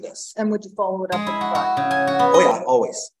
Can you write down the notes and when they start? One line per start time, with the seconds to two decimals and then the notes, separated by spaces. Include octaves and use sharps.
1.12 G#3
1.27 E4
1.41 F#4
1.55 F#4
1.77 C#3
1.91 G#5
2.07 F#4
2.19 B3
2.34 D#5